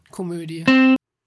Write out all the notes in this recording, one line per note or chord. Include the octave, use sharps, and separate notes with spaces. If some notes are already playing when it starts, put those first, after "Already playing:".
C4